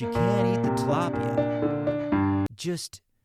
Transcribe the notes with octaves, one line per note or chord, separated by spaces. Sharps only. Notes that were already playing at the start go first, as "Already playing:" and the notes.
Already playing: A#3
A#2
A#3
C3
D4
A#2
D4
D3
D4
G2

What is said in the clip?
you can eat the tilapia, just